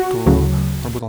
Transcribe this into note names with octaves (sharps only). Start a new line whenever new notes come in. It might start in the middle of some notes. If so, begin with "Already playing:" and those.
Already playing: F#4
D2 C#3 F#3